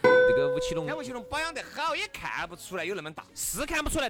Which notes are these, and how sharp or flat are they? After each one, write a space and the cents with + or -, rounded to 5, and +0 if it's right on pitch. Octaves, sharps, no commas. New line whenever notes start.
B4 +30